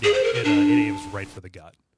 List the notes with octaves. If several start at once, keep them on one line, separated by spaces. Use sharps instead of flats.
G#4
C5
A#4
A#4
D4